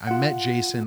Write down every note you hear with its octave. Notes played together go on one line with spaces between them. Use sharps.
F4 F#5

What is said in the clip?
I met Jason.